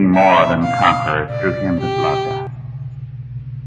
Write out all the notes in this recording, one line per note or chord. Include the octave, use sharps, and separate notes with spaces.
E5
F5
D5
G4